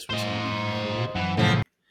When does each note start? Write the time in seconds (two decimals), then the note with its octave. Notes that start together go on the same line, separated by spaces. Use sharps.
0.10 A2 C5 D#5
1.15 F#2 E3 F#5
1.37 A2 C#3 E3 F3